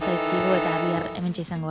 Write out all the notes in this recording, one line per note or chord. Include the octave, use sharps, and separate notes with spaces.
D#3 E3 D#4 A4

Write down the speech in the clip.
zaizkigu eta bihar hementsa izango